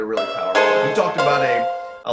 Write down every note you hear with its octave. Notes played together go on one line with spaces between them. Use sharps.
E5
G#3 G#4 A4 C5
C5 F5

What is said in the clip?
really powerful. He talked about a, a